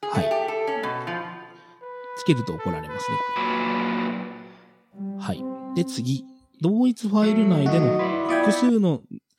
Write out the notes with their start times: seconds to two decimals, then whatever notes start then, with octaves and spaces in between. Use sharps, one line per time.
0.03 G#4
0.15 A3
0.31 G4
0.48 A4
0.67 C#4
0.83 B2
1.07 F3
1.82 B4
2.59 A4
2.90 B4
3.36 A#2 F#3
4.94 G3
5.39 C4
7.22 F#3 A3
7.66 D#3 F#3 F#4 D#5
7.99 E4 B4 C#5 D5 C6
8.29 B3 E4 F4 D5 G5 D#6 G#6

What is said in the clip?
はい。つけると怒られますね、これ。はい。で、次。同一ファイル内での複数の